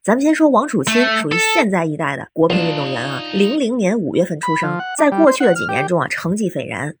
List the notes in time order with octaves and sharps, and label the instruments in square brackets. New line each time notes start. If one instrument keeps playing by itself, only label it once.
[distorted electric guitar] A3
A4
[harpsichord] A#1 [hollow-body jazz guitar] D4 F4 [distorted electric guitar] D#4 A5
[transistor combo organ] B5
F3
F#5
D4
G3
C5
F#5
F6
G4